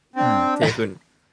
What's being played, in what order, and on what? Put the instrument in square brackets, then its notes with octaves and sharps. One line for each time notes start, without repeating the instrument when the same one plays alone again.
[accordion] C4 [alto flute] D4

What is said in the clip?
อืม เท่ขึ้น